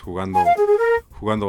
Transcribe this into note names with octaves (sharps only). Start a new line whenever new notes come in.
G#5
F5
G#4
G#4
A#4